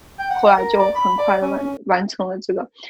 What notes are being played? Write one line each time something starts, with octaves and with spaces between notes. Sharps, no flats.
G5
F#5
A#4
D5
B5
D5
C#4
C#4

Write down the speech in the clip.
后来就很快的完完成了这个。